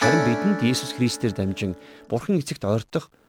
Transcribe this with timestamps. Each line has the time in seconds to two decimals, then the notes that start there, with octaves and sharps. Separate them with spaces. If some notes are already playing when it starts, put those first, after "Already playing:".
0.01 A3 C#4 D4 E4 C#5 D5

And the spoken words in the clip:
Харин бидэнд Есүс Христээр дамжин Бурхан эцэгт ойртох